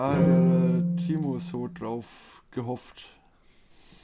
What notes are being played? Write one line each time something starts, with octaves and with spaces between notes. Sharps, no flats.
D#3 F3